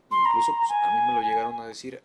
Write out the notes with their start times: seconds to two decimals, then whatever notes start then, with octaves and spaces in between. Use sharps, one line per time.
0.11 C6
0.25 A#5
0.69 G#5